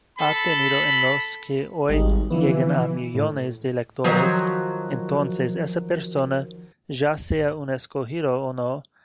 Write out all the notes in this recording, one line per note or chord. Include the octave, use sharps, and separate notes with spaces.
A4 B5
G#1 G3 G#3 D#4
D3 E3 F3 B3
A2
D#3 F3 F#3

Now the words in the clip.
ha tenido en los que hoy llegan a millones de lectores, entonces esa persona, ya sea un escogido o no,